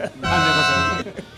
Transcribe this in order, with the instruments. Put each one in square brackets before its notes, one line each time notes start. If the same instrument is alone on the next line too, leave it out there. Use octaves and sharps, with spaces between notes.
[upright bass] F2 [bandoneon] C5 E5 [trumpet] F#5 [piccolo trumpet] E6